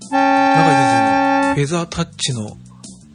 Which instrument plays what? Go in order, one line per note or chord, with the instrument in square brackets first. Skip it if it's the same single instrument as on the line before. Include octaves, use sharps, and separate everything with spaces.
[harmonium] C#4 A5 [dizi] G5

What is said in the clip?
中井先生のフェザータッチの